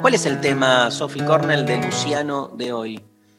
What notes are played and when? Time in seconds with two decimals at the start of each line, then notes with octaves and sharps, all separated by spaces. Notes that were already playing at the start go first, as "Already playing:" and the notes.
Already playing: E3
0.29 C#3
0.47 C#3
1.19 D3
1.43 D3
1.67 F#3
1.74 G#3
1.82 F#3
1.91 B2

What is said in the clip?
¿Cuál es el tema, Sophie Cornell, de Luciano de hoy?